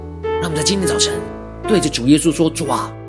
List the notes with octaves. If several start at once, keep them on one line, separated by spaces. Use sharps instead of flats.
A4
A4
G#4
F4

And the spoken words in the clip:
让我们在今天早晨对着主耶稣说：“主啊，